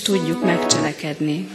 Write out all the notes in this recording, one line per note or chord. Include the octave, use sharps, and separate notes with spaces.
B3
D#4 G#4 C#5 E5
A#2